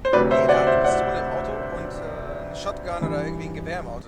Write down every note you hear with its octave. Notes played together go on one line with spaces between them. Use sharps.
C5
D2 C3 F#3 B4 D5
C5 E5
D5 F#5
C5 E5
D5 F#5
G2 E3 G3